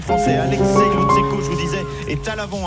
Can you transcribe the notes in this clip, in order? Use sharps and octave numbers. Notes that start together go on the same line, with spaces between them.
G#3 F5
C3
C#3
G3
G#3 C#6
C#3 C#6
C#3 C6